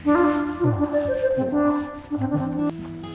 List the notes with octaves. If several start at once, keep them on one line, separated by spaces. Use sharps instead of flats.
D4
F4
D4
F4
D4
D4
D5
C5
C5
C4
D4
D4
C4
D4
C4
D4